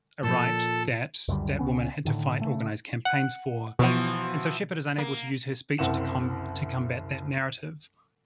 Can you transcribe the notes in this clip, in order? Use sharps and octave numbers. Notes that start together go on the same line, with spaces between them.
A#2 F3 A4
C#2 F#2 D3 G3
C#2 C#3 B3 C#4
A2 D3 D#3
C#3 A3
F#5
B2 E3 F3 F#4
A#3
F#1 C2 C4 F#5 E7